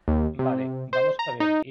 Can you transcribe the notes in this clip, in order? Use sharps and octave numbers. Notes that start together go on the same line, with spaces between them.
D#2
C3
C5
A#5
D#4